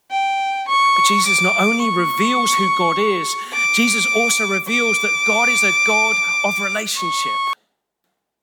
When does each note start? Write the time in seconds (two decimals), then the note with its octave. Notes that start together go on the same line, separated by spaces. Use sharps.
0.11 G5
0.68 C#6
1.26 D6
1.82 C#6
3.54 D6
4.68 D6
6.96 C#6